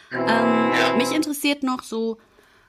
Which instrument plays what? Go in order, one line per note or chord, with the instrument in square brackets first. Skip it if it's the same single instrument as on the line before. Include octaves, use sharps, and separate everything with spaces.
[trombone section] B2 E3 C4 E4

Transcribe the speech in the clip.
Ähm, ja. Mich interessiert noch so,